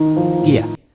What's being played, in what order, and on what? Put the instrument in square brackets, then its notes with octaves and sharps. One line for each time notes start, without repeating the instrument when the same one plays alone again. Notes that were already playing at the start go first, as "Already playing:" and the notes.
Already playing: [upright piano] D#3 D#4
F3
A2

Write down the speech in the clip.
Kìa,